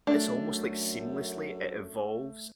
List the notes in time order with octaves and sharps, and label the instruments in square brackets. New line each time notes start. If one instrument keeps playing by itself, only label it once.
[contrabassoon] F#2 [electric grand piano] A3 [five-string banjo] D4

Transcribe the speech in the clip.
it's almost like seamlessly it evolves